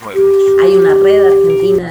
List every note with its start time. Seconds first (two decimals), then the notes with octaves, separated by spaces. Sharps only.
0.14 G4